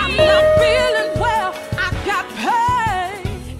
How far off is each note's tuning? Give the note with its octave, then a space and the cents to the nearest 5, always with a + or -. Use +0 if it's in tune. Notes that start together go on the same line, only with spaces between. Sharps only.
D#5 -10